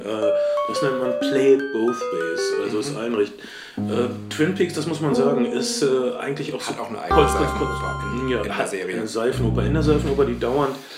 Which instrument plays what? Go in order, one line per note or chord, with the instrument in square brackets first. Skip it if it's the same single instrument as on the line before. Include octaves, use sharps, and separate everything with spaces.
[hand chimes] D5
C#6
C5
D5
C#4
G#4
G6
D#6
B4
F#6
G4
A4
[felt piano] G#2
A#3 B3 B4
[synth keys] C#2 [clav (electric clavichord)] G4 [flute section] C6 F6
[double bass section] B1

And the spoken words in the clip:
Äh, das nennt man Play it both ways, also mhm. es einrichten. Äh, Twin Peaks, das muss man sagen, ist äh, eigentlich auch hat so auch eine eigene Seifenoper in, ja, in der Serie. Eine Seifenoper in der Seifenoper, die dauernd